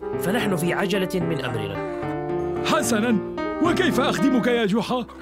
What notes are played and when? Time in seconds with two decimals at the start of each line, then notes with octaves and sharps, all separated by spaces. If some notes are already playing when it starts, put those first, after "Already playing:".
Already playing: G3 G#4
0.13 C3
0.40 D3
0.67 F3
0.94 D4
1.21 C3 G#4
1.48 D#3 G4
1.75 D4 G4
1.89 F4
2.02 D3 D#4
2.17 F4
2.29 F3
2.56 D3
2.83 A#2
3.10 F3
3.38 D#4
3.44 G#4
3.54 G4
3.64 C3 F4
3.86 G3
3.91 F3 G#3
4.18 G3 D#4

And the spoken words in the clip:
فنحن في عجلة من أمرنا. حسنا. وكيف أخدمك يا جحا؟